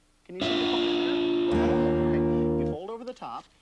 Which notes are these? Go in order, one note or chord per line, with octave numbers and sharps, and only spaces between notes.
D4 F4 E5
D#2 A#3